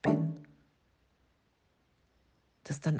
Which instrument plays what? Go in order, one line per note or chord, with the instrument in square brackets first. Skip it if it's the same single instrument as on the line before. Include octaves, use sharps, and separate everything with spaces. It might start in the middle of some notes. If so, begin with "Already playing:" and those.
[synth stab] D3 D#3 G3 A3 C#4 D4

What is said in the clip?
bin, dass dann